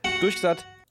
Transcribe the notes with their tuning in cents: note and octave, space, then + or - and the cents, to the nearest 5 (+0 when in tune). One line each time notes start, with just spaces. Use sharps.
F#4 +0 F#5 +0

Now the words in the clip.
durchgesagt,